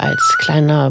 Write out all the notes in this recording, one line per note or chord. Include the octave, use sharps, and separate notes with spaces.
F#6
E6
F#6